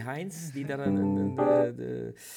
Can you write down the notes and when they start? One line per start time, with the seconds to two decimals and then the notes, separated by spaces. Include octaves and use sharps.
0.64 G#3
0.86 G2
1.02 A4
1.38 D2 B2 D4 G4 G#4 D5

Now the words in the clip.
Hines, die daar een, een, een, de,